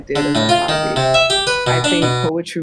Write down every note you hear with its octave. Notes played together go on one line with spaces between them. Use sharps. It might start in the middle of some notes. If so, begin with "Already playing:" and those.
D3
A2
F4
D#3
C3
E5
G4
B4
B2
D4
B2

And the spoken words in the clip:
did as a hobby. I think poetry